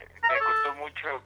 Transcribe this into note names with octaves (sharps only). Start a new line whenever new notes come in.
A#5
E5
C#5
A4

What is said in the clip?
me costó mucho